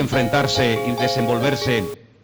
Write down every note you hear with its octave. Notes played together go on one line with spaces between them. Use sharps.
C5 F5 G#5
G#4
C5 F5 G#5
G#4
C5 F5 G#5
G#4
D5 G#5
G#4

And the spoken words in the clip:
enfrentarse y desenvolverse